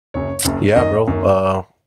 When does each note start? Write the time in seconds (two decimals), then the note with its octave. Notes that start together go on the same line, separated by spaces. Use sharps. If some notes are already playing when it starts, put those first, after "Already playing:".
0.14 F#1 F#2 C#3 C#5
0.45 F#1 F#2 C#3
0.76 F#2 D#3 A#3 D#5
1.07 F#2 D#3 A#3